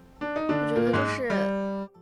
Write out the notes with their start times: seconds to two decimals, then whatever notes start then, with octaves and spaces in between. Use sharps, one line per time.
0.21 D4
0.36 D#4
0.49 D3 D4
0.75 A#2 A#3
0.87 A#3
0.93 G#2 G#3
1.30 G3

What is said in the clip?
我觉得就是